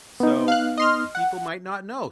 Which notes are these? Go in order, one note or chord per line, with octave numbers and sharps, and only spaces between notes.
B3 D#4
F5 F#6
D#5 C6 F6
F#5